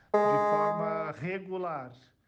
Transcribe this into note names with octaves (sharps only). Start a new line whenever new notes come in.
G#3